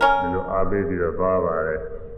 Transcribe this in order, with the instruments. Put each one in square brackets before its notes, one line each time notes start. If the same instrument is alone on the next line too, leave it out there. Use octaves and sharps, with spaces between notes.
[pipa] C#4 A#4